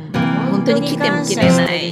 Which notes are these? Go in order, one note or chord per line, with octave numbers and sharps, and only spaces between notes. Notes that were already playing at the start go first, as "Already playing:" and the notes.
C3 E3 A#3
C3 F3 C4 F4